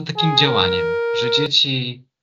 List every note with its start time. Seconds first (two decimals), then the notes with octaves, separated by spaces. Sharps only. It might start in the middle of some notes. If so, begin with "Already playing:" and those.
0.16 G#4
0.45 A#4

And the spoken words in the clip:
takim działaniem, że dzieci